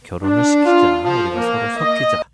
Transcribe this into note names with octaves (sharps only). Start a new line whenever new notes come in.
D4
F4
F3
A#3
D#5